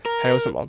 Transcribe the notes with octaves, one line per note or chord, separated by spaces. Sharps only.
A#4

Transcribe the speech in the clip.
还有什么？